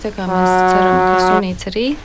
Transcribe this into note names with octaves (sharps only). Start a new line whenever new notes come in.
F#3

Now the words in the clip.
Tā kā mēs ceram, ka sunīts arī